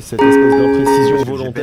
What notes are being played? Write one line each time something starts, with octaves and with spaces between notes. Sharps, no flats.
C#4 G#4 A#5
G#5
C#4 G#4 A#5